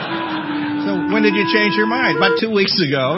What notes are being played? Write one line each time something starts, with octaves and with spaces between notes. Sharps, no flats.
E4
D#4
D4
D4
E4
A#4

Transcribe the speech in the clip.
So when did you change your mind? About two weeks ago.